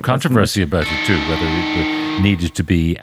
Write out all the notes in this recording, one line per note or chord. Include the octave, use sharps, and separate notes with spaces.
D#3 A4